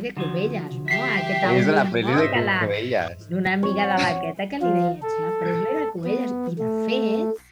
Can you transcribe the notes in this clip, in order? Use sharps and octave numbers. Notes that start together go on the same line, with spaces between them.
D3 F3 F#3
G4 E5 B6 C7
G#2 B4 C5 D#5 E5
F3 C4 C#5
F#5
F3 F4
A4
B3
A3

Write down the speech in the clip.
de Cubelles, no? Aquest És de la Presley no? de Que la- Cubelles. d'una amiga de l'Aqueta que li deia, ets la Presley de Cubelles. I, de fet,